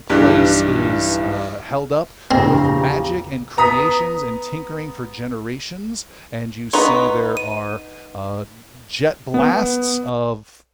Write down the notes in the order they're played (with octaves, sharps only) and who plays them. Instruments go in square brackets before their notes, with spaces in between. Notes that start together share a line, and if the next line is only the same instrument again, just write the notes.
[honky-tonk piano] B1 G2 E3 D4 G4 F#6
[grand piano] A#1 E2 A#6 [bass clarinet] C#3 [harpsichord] C4 [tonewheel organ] G4 A#5
[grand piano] B3 A#5 D#6 B6
[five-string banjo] B3 D#4 B4 [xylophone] A#5 C6 C#6
[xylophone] D#7
[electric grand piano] B3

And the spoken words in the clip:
place is uh, held up with magic and creations and tinkering for generations. And you see there are uh, jet blasts of